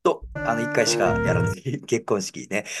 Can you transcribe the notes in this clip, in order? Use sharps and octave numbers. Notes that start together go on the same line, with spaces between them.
A#1
D3 D4
A#2
D1 C2 A#4
E2 G#2 B2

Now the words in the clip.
あの一回しかやらない 結婚式ね。